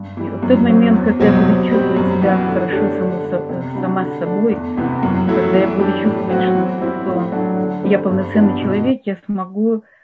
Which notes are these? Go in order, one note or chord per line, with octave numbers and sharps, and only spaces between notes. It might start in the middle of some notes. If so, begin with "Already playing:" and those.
Already playing: G2
E3 G3
F#2
F#3 C4
E2
B2 F#3 C4 G4
B2
G3 C4 G4
F#2
E3 B3 F#4
D3
A3 D4 G4
D3
G3 D4
C3
G3 D4 F#4
D3
A3 D4
E2
C3 E3 B3
F#2
F#3 A3 E4
E3
G3 D4 G4
A2
F#3 C4 F#4
E3
G3 C4 E4
A2
F#3 A3 D4 F#4
D3
G3 C4 G4
G2
E3 B3 D4 G4
B2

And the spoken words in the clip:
в тот момент, когда я буду чувствовать себя хорошо само, э, сама собой, когда я буду чувствовать, что я полноценный человек, я смогу